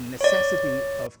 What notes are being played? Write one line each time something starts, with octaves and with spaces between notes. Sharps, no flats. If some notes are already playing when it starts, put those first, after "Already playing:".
C#5 D5